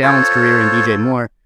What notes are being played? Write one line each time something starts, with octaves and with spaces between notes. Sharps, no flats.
F4 A4 C5 C#5